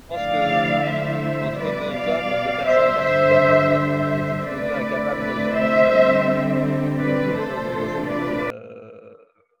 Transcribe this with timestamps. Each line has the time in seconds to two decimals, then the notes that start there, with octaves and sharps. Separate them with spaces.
0.14 D3 F3 A3 E4 D5 F5
0.86 C5 E5
1.58 B2 G3 B3 B4 D5
1.94 D5 F5
2.66 C5 E5
3.02 G2 D3 G3 C5 E5
3.74 C5 E5
4.45 D3 A3 C4 E4 B4 D5
5.17 B4 D5
5.54 C5 E5
5.89 D3 G3 C4
6.97 B4 D5
7.33 C3 E3 A3 D4 F4 A4 C5
8.05 B4 D5